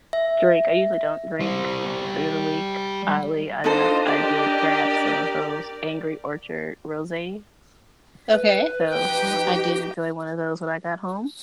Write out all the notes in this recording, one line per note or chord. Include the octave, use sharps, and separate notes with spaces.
E5
G3 C5
D4 D#4 F4 A4 C5 D#5
G4 A#4 D5
B4
F3 D#4 G4 G5